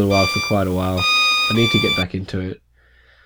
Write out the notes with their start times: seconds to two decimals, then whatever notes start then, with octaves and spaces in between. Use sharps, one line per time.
0.12 D6
0.99 D#6
1.58 D6